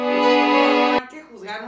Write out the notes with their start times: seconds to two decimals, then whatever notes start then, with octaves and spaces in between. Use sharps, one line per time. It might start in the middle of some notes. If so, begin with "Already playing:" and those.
Already playing: B3 D4 G#4
0.22 B4
0.52 C#5